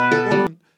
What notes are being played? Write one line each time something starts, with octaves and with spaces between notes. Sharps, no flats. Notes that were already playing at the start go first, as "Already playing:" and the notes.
Already playing: B2 B3 B4
A4
G3 B3